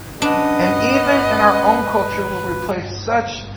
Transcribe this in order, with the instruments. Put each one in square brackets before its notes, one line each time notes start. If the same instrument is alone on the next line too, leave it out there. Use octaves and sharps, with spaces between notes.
[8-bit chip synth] C#4 F#5 [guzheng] D4 [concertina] B4 [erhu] D#5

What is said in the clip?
And even in our own culture, where we place such